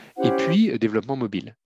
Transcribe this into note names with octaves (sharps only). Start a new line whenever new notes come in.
C#4 E4 G4 C5 F#5